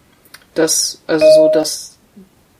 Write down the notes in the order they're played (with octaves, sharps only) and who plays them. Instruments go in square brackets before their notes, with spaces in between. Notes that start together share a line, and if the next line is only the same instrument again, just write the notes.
[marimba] D#5